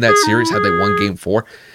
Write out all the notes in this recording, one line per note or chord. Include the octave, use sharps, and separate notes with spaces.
G#4
D#4
E4
G#4